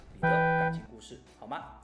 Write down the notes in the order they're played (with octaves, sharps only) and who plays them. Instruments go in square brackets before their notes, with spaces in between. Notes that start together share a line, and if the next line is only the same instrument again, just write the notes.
[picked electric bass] E3 [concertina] B4 G5